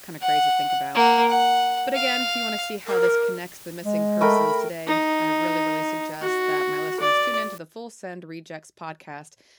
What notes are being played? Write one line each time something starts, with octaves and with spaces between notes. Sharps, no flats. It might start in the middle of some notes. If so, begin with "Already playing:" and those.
F#5
A#3 F#5
F#5
F5
A#4
G#3
A3 A#4 G5 B5
D#4
F#4
D5